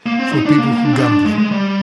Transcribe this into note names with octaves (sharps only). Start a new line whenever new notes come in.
A#3
C4
D#4
D4
A#3
A#3
D4
C4
D4
D4
G#3
G#3
G3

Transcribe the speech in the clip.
for people who gambling.